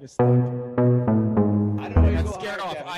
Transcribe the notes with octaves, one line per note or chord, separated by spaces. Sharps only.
B2
B2
A2
G#2
E2